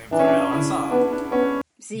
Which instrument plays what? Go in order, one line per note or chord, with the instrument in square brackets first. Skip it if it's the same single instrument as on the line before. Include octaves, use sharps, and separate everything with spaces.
[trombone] E3 [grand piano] D4
[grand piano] C#4
D4
E4
[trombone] B3 [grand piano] D4
[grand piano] D4
[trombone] B3 [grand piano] C#4